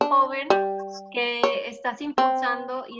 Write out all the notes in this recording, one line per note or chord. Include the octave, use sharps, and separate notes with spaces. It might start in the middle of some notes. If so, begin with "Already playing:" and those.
D4
G3
C#5
C4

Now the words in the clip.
joven que estás impulsando y